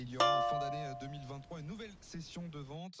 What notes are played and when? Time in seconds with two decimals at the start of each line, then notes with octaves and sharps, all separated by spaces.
0.20 F4 D5